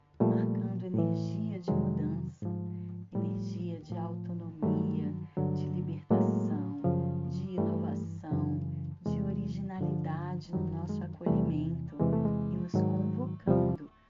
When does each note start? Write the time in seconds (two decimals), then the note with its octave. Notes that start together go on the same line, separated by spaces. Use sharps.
0.20 A#2 F3 G3 A3
0.94 A2 E3
1.68 F2 C3 D#3 F#3 G#3
2.42 G#2 F3
3.15 A2 F3 G3
3.89 A2 F3
4.62 G2 D#3 F#3 G3 A3
5.37 G2 D3 F#3
6.11 A2 F#3 G#3 A#3
6.84 F#2 C#3 F3
7.58 G2 E3 G3 A3
8.32 F#2 C#3 E3
9.06 E2 C3 E3 G#3
9.79 G2 D3 F3
10.53 F#2 D#3 F#3 G3
10.89 G#3
11.26 E2 C3 E3 G3 A3
12.00 E2 C3 E3 G#3
12.13 A3
12.25 G#3
12.74 G#2 D#3 F#3
13.47 E2 C3 F3 G3